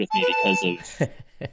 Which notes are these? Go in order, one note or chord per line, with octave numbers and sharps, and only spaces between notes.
A5
B4
A5